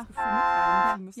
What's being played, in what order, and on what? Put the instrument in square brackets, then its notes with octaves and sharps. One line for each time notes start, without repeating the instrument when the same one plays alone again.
[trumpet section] C4 F4 A5